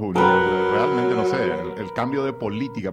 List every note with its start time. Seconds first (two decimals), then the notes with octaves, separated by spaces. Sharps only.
0.16 F#3 A#4 B4